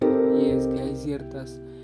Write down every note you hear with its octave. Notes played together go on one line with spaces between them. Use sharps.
C4 D#4 G4 A4 A#4